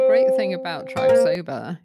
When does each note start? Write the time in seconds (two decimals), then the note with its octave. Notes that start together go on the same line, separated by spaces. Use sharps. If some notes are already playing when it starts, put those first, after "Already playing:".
Already playing: C4
0.97 C4
1.09 A#3